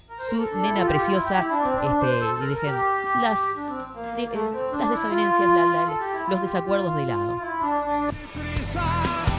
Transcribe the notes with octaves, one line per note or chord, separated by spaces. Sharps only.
A#4
C5
A#4
A4
D4
E4
F4
G4
F4
E4
G4
E4
D4
C4
D4
D4
C5
A4
A4
A#4
A#4
G4
D4
C4
A#3
A#3
A#3
A3
C4
D4
E4
F4
A4
G4
E4
F4
G4
F4
F4
E4
D4
D4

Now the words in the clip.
su nena preciosa este, y dejen las, eh, las desavenencias, los desacuerdos de lado.